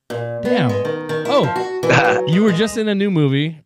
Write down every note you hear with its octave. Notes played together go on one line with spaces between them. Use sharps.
A#2
B3
G#3
D#3
D#3
E4
F3
F#4
E3
F#3
G#3
G#3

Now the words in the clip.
damn. Oh, You were just in a new movie.